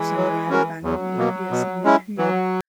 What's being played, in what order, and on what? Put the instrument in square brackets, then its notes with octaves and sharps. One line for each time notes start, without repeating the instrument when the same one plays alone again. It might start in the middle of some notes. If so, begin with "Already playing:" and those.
Already playing: [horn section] E3 G#3
[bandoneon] F#3
C#4 F#4 A#4
[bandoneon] E2 [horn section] F#3
[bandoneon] B2 A#3
B2
G#3 C#4 E4
[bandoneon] E3 [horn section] F#3